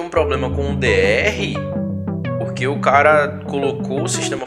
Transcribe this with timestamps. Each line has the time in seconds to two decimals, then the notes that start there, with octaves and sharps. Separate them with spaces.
0.17 E2 A4
0.34 C#3 G3
0.51 E2
0.69 C#3 G3
0.86 E2 B4
1.03 D3 G3
1.20 E2
1.38 D3 G3
1.55 G2 C#5
1.72 E3 G3
1.90 G2
2.07 E3 G3
2.24 B2 C#5
2.42 G3
2.59 B2
2.76 G3
2.93 G2 A4
3.11 D3 F#3
3.28 G2
3.45 D3 F#3
3.63 B2 A4
3.80 G3
3.97 B2 G4
4.05 F#4
4.14 G3 E4
4.22 F#4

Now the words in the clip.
um problema com o DR porque o cara colocou o sistema